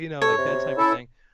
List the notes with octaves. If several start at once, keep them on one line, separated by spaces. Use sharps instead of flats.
A4 C#5
C3
C#4 E4 A4